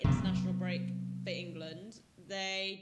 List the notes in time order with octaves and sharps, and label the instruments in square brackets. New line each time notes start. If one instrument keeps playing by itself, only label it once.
[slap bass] C3 F#3 B3